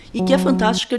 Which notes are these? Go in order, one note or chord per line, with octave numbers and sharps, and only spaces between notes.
F#3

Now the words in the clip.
e que é fantástica